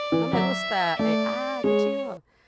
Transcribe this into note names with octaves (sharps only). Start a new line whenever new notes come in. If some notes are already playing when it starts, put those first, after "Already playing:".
Already playing: D5
E3
F#3 E5
A3 D5
G#3 C#5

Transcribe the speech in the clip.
no me gusta, eh, ah, qué chido.